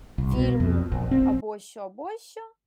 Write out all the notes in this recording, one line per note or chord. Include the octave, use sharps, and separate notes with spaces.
C2
B2
F2
A#1
C4